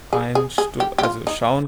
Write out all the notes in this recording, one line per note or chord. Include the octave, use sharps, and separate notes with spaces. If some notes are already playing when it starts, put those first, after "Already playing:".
G#4
G#4
G#4
G4
G4
F4
D#4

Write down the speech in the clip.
rein, also schauen